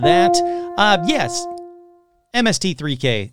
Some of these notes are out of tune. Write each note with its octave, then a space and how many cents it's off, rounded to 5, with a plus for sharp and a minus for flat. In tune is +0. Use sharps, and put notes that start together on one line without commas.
F4 -5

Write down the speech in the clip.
that. Uh, yes, MST3K.